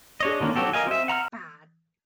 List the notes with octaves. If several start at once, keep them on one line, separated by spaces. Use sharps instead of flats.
D4 C#5 D#5
D3 D#3 A#3 C#4
F#3 F#4 G4 A4
A#4 D#5 F5 G#5
C4 E5
F#5 A#5 B5 F6